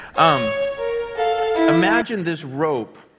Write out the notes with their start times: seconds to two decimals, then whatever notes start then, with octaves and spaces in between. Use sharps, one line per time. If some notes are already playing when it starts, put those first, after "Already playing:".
0.16 C#5
0.78 A#4
1.16 A4 F5
1.55 E4